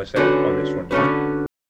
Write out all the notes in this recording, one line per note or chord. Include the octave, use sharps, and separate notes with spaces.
D3 A3 C#4 F#4 B4
D3 A3 C#4 F#4 B4